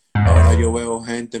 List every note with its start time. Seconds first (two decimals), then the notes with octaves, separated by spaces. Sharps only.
0.15 G#2
0.25 E2
0.36 E2